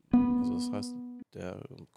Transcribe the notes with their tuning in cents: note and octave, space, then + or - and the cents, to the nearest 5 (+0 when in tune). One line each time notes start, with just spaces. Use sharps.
B3 -10